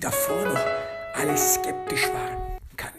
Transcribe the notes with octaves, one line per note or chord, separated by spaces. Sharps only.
C#5
G#4
B4
E5
E5
G#4
F#4
F#4
G#4
F#4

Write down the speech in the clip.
davor noch alle skeptisch waren. Kann